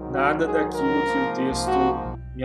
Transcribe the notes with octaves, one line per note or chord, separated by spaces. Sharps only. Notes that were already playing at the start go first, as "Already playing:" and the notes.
Already playing: G#2 D#3 F#3
F#4
G#4
A#4
G#2 F3 A#3
F#4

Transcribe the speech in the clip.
nada daquilo que o texto me